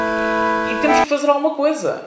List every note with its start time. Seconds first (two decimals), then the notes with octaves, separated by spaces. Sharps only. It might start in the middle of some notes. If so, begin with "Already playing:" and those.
Already playing: A3 E4 B4
0.87 B3 E4 A4 E5 G5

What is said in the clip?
e, temos que fazer alguma coisa.